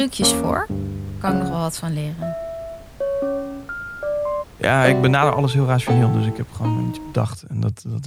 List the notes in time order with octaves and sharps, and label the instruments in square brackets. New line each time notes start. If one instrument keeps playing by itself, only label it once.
[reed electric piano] E2 A#3 C#4 D6
D2 G2
C#2 C#3 F3 F#5
[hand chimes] E5
C#5
C#4
F6
D5
C6
[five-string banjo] G3 C4 F#4 D5 E5
A4
A3 E4 G4 A4 F#5
D#4